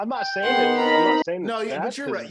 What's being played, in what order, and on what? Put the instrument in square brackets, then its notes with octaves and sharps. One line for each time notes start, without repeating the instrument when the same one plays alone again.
[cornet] G5
[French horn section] G#2 D#3 [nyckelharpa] B3 [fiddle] F#5 C6
[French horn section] C4 D#4 [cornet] A#4 [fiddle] A#5 B5